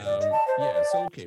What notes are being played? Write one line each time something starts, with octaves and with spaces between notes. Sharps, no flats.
D5
D#5
A5
C5
D5
D5
G5